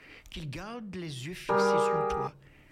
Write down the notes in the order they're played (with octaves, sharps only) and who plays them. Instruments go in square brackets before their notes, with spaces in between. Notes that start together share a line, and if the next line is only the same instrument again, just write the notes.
[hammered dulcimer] G3 G4 G#4 A#4